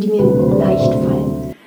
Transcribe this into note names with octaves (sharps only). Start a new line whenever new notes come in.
D2 C3 F#3 B4
C5
D5
E5
D2 C3 F#3 C5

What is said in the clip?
die mir leicht fallen.